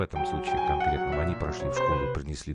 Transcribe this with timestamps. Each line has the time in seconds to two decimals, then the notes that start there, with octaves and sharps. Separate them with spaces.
0.15 F#3 G5
0.32 F#3
0.47 F#3 G5
0.57 G#5
0.64 F#3 G5
0.79 F#3 F#5
0.96 F#3
1.11 A#2 E5
1.28 A#2
1.44 F#3
1.60 C3 C#5
1.76 C3 C5
1.92 C3 B4